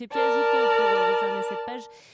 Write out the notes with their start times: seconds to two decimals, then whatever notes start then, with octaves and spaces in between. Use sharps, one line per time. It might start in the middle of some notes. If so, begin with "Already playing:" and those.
0.11 A#4 D5 A5